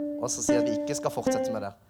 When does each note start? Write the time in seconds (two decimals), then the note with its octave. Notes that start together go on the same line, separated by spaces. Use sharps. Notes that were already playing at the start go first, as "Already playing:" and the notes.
Already playing: D4
0.49 D4
1.26 C4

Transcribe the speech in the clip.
og så si at vi ikke skal fortsette med det,